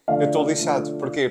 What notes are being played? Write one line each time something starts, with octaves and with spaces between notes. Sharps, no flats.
D3 F3 A3 D5 F5
D3 F3 A3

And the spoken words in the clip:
eu estou lixado. Porquê?